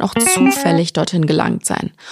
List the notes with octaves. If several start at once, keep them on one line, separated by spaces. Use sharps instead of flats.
A#3
F#4
F#3
G4
C#4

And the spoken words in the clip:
auch zufällig dorthin gelangt sein.